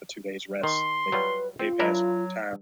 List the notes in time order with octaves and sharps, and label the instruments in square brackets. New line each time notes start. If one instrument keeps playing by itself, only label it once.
[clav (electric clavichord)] D#3 [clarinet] C6
[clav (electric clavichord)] F#3 G3 F4 [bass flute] B4
[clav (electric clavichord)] C4 [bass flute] F4
[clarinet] F#3 [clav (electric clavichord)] D4 E4 A#4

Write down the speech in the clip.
of two days rest. They they passed some time